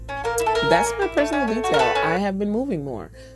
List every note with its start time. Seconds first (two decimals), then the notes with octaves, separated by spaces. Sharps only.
0.09 C#4
0.24 A#3 A#4
0.40 E4
0.46 A4
0.55 A#3 A#4
0.71 C#4
0.86 A#3
1.02 E4
1.17 A3
1.33 C#4
1.48 A3
1.64 F#4
1.74 A#4
1.79 A3 A4 B4
1.95 C#4